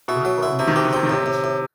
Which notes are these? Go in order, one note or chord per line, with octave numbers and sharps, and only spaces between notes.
B2 E4
F#3
E4
C3 E4
D#3
C3 G4
D#3
C3 C4
D#3
A2 C3
A2
A2